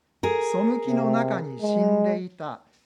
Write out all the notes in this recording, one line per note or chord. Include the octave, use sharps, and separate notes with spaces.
G#4 A#4
C3
G#3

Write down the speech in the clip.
背きの中に死んでいた